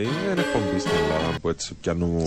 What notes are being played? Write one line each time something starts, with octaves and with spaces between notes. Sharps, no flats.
A2 D#3
C#4 G#4 C5
F3 G#3
B2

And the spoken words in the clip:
λέει. Είναι εκπομπή στην Ελλάδα που έτσι πιάνουν.